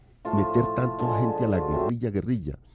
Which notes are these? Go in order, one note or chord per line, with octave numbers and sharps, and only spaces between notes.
A2 F3 A3 F4
D3 F3 G#3
F4
F#4
F#3 A3 C4 G4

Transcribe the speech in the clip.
meter tanto gente a la guerrilla, guerrilla,